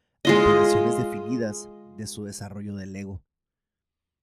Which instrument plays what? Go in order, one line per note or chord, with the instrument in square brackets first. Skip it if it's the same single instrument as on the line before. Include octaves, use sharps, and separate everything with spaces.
[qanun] G#3 F4 D#5